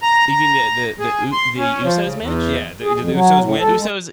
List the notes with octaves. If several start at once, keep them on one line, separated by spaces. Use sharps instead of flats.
A#5
A#5
G#4
C6
C#4
F3
C#3
E2
G#4
F2
F#3
A2
A4
G#3